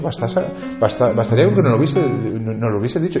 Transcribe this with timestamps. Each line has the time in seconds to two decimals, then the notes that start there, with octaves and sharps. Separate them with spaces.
0.18 F#3
0.40 C#4
0.62 C4
0.85 D#4
1.07 G#3
1.29 A#2
1.51 C#3
1.73 C#3
1.96 F#4